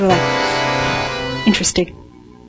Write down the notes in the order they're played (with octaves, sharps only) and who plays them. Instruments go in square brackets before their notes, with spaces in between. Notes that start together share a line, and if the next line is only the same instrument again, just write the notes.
[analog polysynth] C3 [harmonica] G#3 A#3 [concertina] D4 E4 F#5 [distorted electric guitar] B4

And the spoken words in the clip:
We're like, interesting.